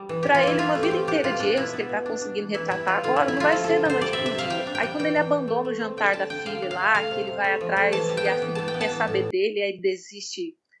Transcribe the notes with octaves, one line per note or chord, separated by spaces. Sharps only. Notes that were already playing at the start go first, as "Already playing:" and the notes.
Already playing: G3
E3
E3 G4
F4
E3 E4
E3 F4
A3
G4
C4
D4 G4
B2 F4
B2 D4
D4 E4
B3
B2
D4
D4
E3
E3 E4
G3 E4
G3 F4
D3 F4
D3 E4
E4
A3 F4
F3 A4
D3 A4
D3 C5
G3 D5
C3 E5
E5
C3 F5
G3 G5
D4
G5
G3
E3 G5
E3
E3
A3
A3
C4
D3 G5
D3 A5
D3 G5
D3 F5
D4
F5
G3
A3 F5
C3
C3
A3
F3
A3
E3 A5
G3
G5
B3
E3
E3 A5
G5
B3
A5
E3
A2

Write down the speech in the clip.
Pra ele, uma vida inteira de erros que ele tá conseguindo retratar agora não vai ser da noite pro dia. Aí, quando ele abandona o jantar da filha lá, que ele vai atrás e a filha não quer saber dele, aí ele desiste